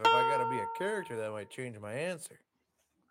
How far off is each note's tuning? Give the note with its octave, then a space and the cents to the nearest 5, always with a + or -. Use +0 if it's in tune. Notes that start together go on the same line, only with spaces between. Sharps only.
A#4 -35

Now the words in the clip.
If I got to be a character, that might change my answer.